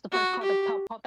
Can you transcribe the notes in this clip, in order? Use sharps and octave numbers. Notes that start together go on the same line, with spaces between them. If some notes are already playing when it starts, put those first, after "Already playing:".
F#4
G4